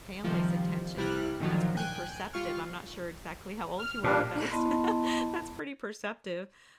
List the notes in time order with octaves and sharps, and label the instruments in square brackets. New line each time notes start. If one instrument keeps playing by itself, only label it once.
[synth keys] C3 D#3 F3 G3
C2 C3 G3 E4 F6 F#6
A#2 D3 D#3 F3 F#3
G5 G#5 F#6 G6
G3 F4 C#6 F6
[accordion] F6
[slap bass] A#2 [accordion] G3 D4
[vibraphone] B3 E4 D#5 A5 B5 C6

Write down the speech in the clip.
family's attention. That's pretty perceptive. I'm not sure exactly how old you were, but that's that's pretty perceptive.